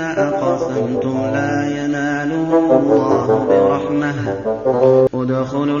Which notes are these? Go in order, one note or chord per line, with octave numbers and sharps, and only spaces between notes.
G3
G3
F3
E3
A2
G2
A2
E3
C3
A2
G2
A2
G2
G2
A2
C3
B2
C3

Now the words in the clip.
أقسمتم لا ينالهم الله برحمة ادخلوا